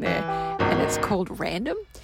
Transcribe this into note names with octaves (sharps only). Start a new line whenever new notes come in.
E3
G4
G#1 C#2 B2 D#3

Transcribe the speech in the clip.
there, and it's called random.